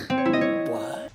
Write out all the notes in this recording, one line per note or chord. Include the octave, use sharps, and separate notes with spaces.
C4
C#5
E4
D#5
C#5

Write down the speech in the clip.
What?